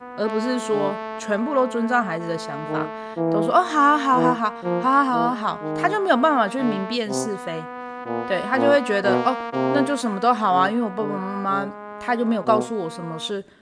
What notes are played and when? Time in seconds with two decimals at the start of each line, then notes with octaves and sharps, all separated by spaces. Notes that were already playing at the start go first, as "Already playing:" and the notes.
Already playing: B3
0.23 A3
0.72 D3
1.21 A3
2.19 A3
2.68 D#3
3.17 E3 A#3
4.15 E3
4.64 F3 A#3
5.12 E3 G#3
5.61 D#3
6.11 A#3
6.59 D3 A3
7.08 C3 B3
8.06 A#2 B3
8.55 A#2
9.04 B2 A#3
9.52 C3 A#3
10.02 B3
10.51 C#3
10.99 D3
11.48 C#3 G#3
12.46 B2 A#3